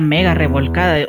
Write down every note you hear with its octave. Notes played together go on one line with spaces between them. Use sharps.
E2